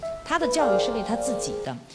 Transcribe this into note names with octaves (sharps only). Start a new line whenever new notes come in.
E5
B4
G#4 A#4 C5 D5 F5 G5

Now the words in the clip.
他的教育是为他自己的，